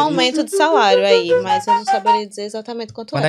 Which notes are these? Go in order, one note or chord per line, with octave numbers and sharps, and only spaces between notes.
E4
D#4
G4
G#4
B4
A#4
B4
G#5
A#5
G5
A#5